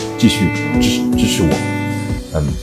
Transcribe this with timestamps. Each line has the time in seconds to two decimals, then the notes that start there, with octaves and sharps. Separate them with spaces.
0.12 D4
0.63 D#3 B3
1.21 G#2 C3 D4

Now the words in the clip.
继续支持支持我。嗯，